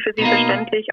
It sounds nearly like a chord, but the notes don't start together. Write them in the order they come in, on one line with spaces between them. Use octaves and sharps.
B2 D#4 A#3